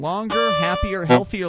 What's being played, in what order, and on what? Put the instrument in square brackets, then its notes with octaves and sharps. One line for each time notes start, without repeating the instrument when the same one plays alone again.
[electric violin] D5
[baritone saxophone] B2